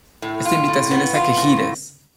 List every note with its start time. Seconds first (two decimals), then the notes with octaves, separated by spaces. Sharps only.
0.22 A2
0.45 F4
0.68 A2
0.91 B3
1.14 F4
1.37 A2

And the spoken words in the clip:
esta invitación es a que gires,